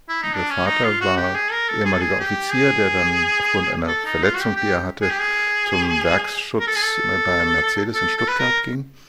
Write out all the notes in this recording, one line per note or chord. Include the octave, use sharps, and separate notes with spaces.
E4
D#4
D4
C#4
D#4
F4
F#4
G4
G#4
A#4
A4
G#4
A4
G#4
G4
G#4
A4
D#4
F4
F#4
G4
G4
G#4
G4
G#4
A#4
A4
G#4
A4
A4
A4
B4
A#4